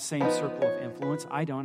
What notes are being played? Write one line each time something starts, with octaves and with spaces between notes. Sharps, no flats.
F3 B3 D#4 B4
C#5
B4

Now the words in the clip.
same circle of influence. I don't.